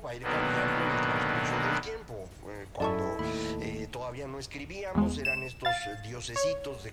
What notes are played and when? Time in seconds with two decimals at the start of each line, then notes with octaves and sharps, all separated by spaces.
0.23 B2 D3 D#3 F#3 A#3 B3
2.80 F#2 E4 A4 D5 D#5 A5 C#6
3.19 D#2 A2 B5
4.95 E2 G#3
5.25 E7
5.65 F5 A6
6.36 C#5